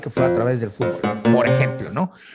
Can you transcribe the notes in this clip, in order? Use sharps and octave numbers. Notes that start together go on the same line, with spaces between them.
F2
F2
G#2
A#2
C3